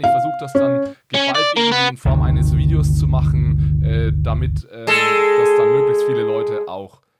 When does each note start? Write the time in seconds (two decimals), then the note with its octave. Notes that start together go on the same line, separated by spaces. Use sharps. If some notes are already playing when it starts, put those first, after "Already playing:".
0.04 F5
0.55 C#4
1.15 C#4
1.35 D5
1.57 A#3
1.72 B3
2.05 G1 D2 C3 D#3
4.87 G#3 A4